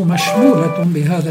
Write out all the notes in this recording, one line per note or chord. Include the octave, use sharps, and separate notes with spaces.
G5
C#5
D5
B4
D5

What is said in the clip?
مشمولة بهذا